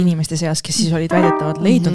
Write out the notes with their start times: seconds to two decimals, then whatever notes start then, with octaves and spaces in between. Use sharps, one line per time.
1.11 E4
1.17 D#4
1.23 G4